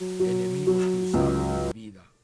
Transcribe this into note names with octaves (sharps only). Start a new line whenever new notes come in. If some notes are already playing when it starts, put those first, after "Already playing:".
Already playing: F#3
F#3
F#3
C#2